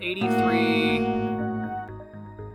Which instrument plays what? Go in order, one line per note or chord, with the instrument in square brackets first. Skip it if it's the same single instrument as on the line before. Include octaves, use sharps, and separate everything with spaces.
[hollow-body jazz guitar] A2 [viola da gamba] A#3 [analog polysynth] F#4 F#5